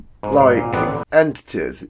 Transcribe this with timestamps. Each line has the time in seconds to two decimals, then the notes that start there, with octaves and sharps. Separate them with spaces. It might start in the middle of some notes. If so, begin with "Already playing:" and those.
0.23 G#2
0.39 G#1 F5
0.57 A#2
0.73 A1 B3 C4 D5 F#5
0.87 D3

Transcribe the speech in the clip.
like entities?